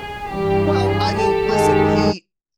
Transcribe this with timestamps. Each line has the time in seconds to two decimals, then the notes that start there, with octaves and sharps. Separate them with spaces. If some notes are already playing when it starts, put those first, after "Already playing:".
Already playing: G#4
0.27 G2 E3 G3 G4
0.87 G#4
1.15 G4 A4
1.45 F#2 D#3 G#3